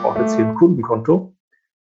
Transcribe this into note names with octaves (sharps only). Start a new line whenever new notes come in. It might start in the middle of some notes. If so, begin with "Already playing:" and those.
Already playing: A#2 G3
A3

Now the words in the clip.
brauche jetzt hier ein Kundenkonto,